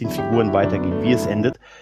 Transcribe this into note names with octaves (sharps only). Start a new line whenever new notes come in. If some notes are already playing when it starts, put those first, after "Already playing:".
E2 D3 F#3 E4
G4
F#4
E4
F#2 D3 F#3 D4
B3
A3
E4
G2 E3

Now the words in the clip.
den Figuren weitergeht, wie es endet,